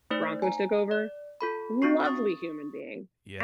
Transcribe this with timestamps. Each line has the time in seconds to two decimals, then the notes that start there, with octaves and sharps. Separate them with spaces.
0.11 A3 D#4 C5 D5
0.42 G#5 A#5
0.91 D5
1.41 F4 A4 B5
1.82 C4 D4 F4 F#4 C#6 C7
2.04 C#6 D#6 A6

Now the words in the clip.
Bronco took over. Lovely human being, yeah.